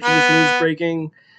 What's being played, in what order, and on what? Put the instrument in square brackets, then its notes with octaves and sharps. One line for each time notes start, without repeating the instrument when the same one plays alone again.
[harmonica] B3